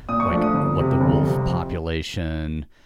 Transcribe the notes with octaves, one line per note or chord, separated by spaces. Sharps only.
A#2 D#6
C#6
F3 A3 D4 F4
D#6
G1
F2 C3
G1
F2 C3
F2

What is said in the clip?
like what the wolf population